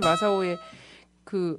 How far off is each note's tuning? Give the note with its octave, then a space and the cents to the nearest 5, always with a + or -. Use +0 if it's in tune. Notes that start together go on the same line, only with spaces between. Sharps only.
E5 -35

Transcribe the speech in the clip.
마사오의 그